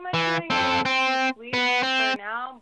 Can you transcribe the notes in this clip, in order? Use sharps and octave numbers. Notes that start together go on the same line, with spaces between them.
E3
C4 A4
C4
B3
C4